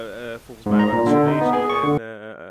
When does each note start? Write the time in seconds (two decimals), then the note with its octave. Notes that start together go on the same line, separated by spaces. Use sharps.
0.66 G#2
0.79 A#5
0.93 A#2
1.06 D3
1.27 D#4
1.41 B3
1.53 G#4
1.70 C#6
1.83 D3